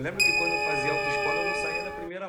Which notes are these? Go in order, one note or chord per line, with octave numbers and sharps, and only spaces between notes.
G#4 D5 D#7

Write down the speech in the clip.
lembro que quando eu fazia autoescola, eu não saía da primeira